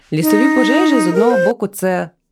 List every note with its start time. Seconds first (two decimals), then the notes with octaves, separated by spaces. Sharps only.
0.21 D#4
1.14 A#4
1.30 C5